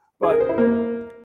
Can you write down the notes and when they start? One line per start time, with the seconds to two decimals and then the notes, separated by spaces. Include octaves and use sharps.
0.23 G#4
0.32 A#4
0.40 C5
0.49 E4
0.58 A#3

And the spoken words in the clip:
but